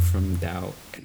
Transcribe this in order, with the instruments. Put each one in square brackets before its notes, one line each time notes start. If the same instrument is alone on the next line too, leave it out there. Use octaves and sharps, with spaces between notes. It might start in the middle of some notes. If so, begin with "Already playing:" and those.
Already playing: [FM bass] F2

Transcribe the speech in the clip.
from Doubt and